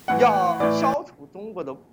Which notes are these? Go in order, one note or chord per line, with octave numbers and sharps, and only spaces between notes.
A2 E3 F#5
A2 E3 D5